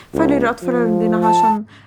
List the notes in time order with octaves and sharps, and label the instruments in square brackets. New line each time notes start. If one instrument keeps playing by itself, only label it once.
[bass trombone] C#2
F3
[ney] A5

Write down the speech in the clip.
Føler du at foreldrene dine har sånn